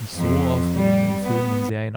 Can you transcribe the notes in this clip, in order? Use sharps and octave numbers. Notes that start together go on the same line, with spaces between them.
F2
G3
B3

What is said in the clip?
nicht so oft in, in Filmen und Serien